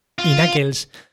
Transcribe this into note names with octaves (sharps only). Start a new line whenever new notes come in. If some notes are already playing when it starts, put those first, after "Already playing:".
F4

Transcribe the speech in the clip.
y Knuckles